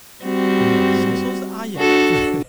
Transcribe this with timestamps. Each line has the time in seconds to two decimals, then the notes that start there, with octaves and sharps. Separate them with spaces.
0.25 G3 C4 F#4
1.76 D4 F#4 A4